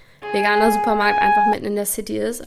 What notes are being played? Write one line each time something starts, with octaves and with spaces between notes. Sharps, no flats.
G#4
G#5